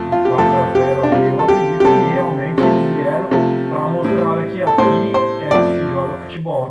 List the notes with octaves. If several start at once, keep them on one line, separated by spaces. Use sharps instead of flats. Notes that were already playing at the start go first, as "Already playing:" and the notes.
Already playing: F2 A3
F4
G4
F2 F3 A3 A4
G4
D4
C3 G3 F4
A4
G4
G4
C3 G3 A4
C3 F3 A3
C3 F3 A3
A2 G3
A4
A2 G3 C5
C5
F2 F3 A3 D5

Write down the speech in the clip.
No 4 a 0 ali, eu acredito que realmente eles vieram para mostrar que aqui é que se joga futebol.